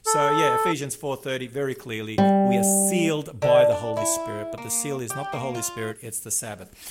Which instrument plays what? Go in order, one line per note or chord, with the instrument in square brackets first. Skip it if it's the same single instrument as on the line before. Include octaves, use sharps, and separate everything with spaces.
[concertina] A4
[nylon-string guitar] G3
[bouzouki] D3
D4
E4
A#3
G4
A#3
F4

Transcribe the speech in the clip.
So yeah, Ephesians 4:30 very clearly, we are sealed by the Holy Spirit, but the seal is not the Holy Spirit, it's the Sabbath.